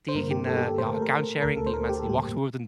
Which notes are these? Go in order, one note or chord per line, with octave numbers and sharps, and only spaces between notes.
C5
G2 D3 G3 A#3 A#4
G4
A4
G4
A4
A#2 A3 C5
A#4
A4
A#4
D2 D3 A3 A#4
A4
C5
A#4
G4
A4
A2 G3 A#3 G4